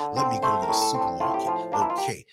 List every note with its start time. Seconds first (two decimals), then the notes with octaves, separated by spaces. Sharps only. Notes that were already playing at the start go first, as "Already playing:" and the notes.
Already playing: D3
0.16 C4
0.43 A3 C5
0.62 A#4
0.69 A2
0.82 A4
0.94 C4
1.01 D4
1.20 A2 F4
1.34 G4
1.46 F3 F4
1.72 A#3 D4
1.81 E4
1.90 F4
1.98 G4